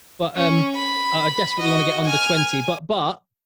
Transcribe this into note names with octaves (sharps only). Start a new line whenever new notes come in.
C#4
B5
F#4 D#5
G#5 F6
G#5